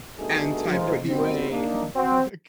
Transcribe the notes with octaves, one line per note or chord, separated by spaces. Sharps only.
G2 B2 D3 A3 D#4 G#4
D2 F3 G#3 F4 A#4 C5
D#2 B2 G3 C4
A#3 D4 D#4
C4 F#4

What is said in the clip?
anti-police. NWA.